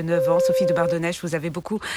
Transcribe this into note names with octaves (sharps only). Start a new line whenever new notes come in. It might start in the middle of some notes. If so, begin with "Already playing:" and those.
C5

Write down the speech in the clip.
9 ans? Sophie de Bardonnèche, vous avez beaucoup